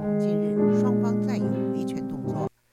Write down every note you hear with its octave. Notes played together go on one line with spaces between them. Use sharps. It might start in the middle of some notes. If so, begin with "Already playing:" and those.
Already playing: D#3 G#3 D#4 G#4
A#2 G#3 D4
C3 G3 C4
C3 D#3 G3